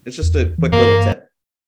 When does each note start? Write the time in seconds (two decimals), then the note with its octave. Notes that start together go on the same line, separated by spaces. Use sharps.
0.22 E2
0.58 E3
0.72 G2 A#3